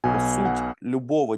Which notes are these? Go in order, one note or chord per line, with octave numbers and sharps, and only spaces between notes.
B1 B2 G#5
F#5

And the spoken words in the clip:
типа, суть любого